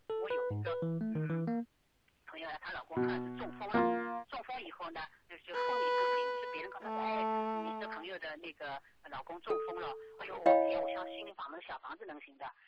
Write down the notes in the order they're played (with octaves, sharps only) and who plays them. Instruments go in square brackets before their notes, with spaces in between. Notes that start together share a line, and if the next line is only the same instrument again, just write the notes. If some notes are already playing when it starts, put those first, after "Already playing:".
[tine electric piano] A4
B4
G#2
B4
E3
A3
D#3
E3
A#3
[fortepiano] B2
A#3 F4
[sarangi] B4
A3
[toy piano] A4
E4 C#5 D#5 F5 G5 B5